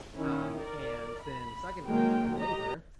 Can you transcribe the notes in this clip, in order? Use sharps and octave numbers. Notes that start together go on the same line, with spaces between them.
D#3 C#4 E4
A#4 D5
B5
D#3 F#3 G#3 A#3 A#4 G5
G4 D#5 A#5